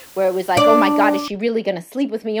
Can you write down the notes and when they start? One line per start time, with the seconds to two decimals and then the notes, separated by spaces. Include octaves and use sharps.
0.57 D4 D5